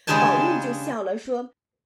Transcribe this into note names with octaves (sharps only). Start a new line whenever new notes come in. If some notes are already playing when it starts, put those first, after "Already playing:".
C#3 G#3 D4 G4 G#5 A5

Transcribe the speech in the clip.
宝玉就笑了，说